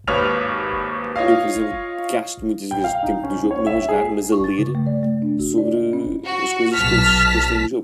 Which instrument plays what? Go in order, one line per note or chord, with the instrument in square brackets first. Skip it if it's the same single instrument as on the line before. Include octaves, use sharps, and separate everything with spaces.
[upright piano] G#1 D#2 B4 C#5 F6 F7
F4 C#5 D#5 F5
[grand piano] G5
F5
D#4
C#4
C#5
E5
G#4
[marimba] C#6
A6
C#3
A3
D5
A3
D4
F#4
D5
D#5
C#4
[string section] F#4
[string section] B1 A5 B6 [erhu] F6